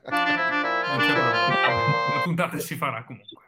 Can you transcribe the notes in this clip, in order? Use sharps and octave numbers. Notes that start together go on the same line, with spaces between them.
F3 D4
D4
F3 E4
D4
A#2 E4
F4
A#2
D4
F3 E4
F4
F3
G4
A#2 C5
A#2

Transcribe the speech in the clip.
Non c'è problema. La puntata si farà comunque.